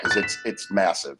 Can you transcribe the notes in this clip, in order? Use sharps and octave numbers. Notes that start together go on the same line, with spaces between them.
F#6
A6
E7
B6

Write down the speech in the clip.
Cause it's, it's massive.